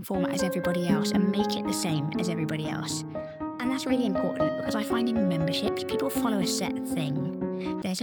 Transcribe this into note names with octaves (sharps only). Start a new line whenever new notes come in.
C#4
C5
C5
G#3
G#3
G#4
D#4
D#3
A3
D#3
D#3
D#3
D#5
D#4
D#4
C4
D#5
D#5
C#4
F#4
C#4
C#4
F#4
A4
C4
A3
C4
C4
F#3
F#3
D#4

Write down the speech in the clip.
format as everybody else and make it the same as everybody else. And that's really important because I find in memberships, people follow a set thing. There's